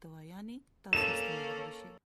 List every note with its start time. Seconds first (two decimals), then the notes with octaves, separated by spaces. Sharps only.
0.93 A#3 C#4 A4 E7